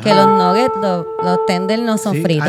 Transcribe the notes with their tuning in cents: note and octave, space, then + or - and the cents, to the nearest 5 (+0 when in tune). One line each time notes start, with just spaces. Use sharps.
A4 +10
A4 +10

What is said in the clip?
que los nuggets, los, los tenders no son Sí, fritos.